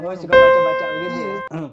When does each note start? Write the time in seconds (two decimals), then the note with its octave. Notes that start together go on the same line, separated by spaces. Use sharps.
0.33 C5